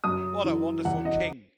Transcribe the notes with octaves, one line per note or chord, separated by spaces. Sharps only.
F#2 D#6
E3
E2 F#5
D#5